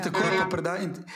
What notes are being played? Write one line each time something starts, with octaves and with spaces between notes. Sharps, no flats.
F#3
E3
F#3